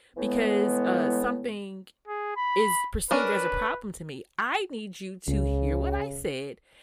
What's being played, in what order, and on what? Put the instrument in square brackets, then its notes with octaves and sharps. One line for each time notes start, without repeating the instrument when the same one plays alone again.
[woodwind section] A2 E3 G#3 B3
[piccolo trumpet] G#4
B5
[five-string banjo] C#4 D4 A#4 [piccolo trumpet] B4
[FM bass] C#2 [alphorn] C#3